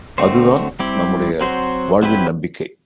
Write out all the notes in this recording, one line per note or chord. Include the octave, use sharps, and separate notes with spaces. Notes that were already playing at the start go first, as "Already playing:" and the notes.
D3 A3 C4 F#4 C5
G3 C4 E4 G4
F#3 C4 F#4 C5
F#3 C4 E4 G4 B4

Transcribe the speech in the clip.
அதுதான் நம்முடைய வாழ்வின் நம்பிக்கை.